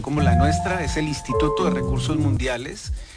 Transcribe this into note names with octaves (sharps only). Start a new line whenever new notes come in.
F2 E3 F#3 F5 G#6
A5
A4 C#5 A5 C6
F#3 C4
B2
G#2 D#4